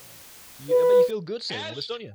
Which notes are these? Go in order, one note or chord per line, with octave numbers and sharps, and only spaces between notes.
B4